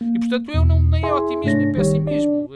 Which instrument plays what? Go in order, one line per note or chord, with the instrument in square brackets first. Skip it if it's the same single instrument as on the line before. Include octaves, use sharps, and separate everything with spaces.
[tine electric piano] A#3
E2 B2
E4 G#4 E5 G#5 C6
G#2 C3 A3 D4 C#5 A#6
G#1 D#3 G3 G4 C#5
D4 D5